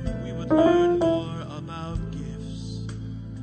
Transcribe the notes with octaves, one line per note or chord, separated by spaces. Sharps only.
D#4
E4
F4
E4